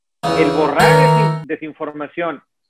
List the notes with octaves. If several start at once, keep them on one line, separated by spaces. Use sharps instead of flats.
E2 C#3
D#3 E3 A#4 A#5 C#6